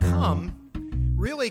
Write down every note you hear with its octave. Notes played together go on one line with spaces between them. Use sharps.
F2 E3
C#4
D#4
B1